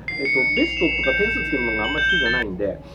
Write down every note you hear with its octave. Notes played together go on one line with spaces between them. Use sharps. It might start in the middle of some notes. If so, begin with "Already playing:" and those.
C7
C#7
F7
E7
G6
E7
C#7
F#7
G6
G7
A6